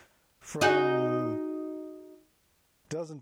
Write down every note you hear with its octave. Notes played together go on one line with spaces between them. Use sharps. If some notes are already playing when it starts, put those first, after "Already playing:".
D#4 F#4 G#4